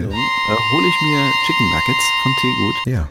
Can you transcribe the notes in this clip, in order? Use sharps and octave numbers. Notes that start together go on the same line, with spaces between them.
A#5 C6